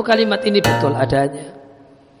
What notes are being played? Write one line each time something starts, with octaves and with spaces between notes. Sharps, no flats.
C5
A#2